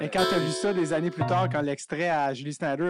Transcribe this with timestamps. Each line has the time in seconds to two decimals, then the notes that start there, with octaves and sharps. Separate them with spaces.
0.18 E4 F#4 A4 C5
1.21 B2 F5 A#5